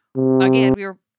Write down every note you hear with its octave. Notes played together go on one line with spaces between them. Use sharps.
C3